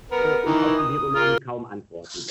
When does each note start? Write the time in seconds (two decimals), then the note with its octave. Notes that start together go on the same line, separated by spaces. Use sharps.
0.11 B3 A#4
0.46 D#3 E3 A#5
0.79 D#6
1.15 A#3 F4 A#4